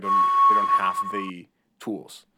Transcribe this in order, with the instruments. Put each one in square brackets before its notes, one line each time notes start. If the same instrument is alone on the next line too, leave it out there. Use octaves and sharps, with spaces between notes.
[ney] C#6